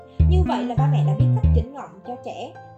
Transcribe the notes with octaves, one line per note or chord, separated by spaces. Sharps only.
D#2
B3
D3
B2
D#2